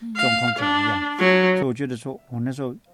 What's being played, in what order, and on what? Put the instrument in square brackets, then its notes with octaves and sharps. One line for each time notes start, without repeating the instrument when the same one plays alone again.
[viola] F5
D4
F#3